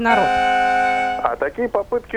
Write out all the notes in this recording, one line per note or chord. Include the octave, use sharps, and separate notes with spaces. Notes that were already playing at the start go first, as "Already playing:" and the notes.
G#3 C4 F#5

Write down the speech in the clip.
народ? А такие попытки